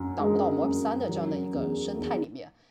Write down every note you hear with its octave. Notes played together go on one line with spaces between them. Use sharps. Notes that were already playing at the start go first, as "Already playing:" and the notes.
Already playing: F#2
G#3
F#2
F#3
E2
E2